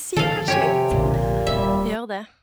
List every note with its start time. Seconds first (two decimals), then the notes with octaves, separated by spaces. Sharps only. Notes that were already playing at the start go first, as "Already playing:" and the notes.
0.16 D#3 F3 A4 F5
0.48 C3 G4 C#5 G#5
0.91 A#1 F2 A#2 D3
1.47 D#1 G3 E5